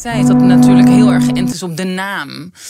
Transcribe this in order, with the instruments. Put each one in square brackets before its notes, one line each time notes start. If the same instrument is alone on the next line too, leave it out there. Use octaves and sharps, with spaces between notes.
[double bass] D3 B3